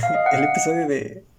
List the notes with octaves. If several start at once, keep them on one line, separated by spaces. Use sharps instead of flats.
F5
D#5
F#5